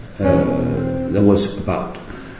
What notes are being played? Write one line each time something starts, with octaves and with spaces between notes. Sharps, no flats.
E2 B2 C#4
C4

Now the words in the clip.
uh, there was about